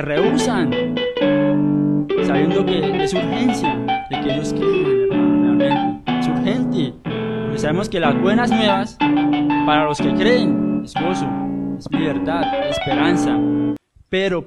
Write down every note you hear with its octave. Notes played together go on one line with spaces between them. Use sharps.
G4
A2 E3 B3 A4
A4
B4
B4
B4
D3 G3 D4 C#5
G4
G2 D3 F#3 A4
G4
G4
F#4
G4
F#4
G4
B2 A3 C#4 E5
F#5
F#5
A5
G5
G2 D3 A3 F#5
E5
G4
F#4
G4
C#3 F#3 A3 D4
C#5
A5
G5
C#3 E3 B3 F#5
E2 B2 A3
E2 B2 A3
G5
A5
E2 C#3 G3 D4 A5
G5
F#5
A5
C#3 F#3 A3 D4
C#3 G3 C#4 G5
G2 D3 G3 C#4
G5
C#5
D5
E5
F#5
B2 A3 D4 G5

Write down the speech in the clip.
rehusan, sabiendo que es urgencia de que ellos crean, hermanos, realmente. Es urgente, porque sabemos que las buenas nuevas, para los que creen, es gozo, es libertad, es esperanza. Pero